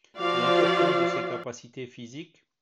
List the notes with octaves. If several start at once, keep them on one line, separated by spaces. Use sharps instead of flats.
F3 F4 F#4 D5 F5